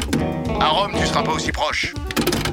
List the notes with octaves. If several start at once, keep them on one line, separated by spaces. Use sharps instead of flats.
E2 D#3 F#3
A3
G#3
E2 D#3 F#3 A3
A3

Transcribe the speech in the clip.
À Rome, tu seras pas aussi proche.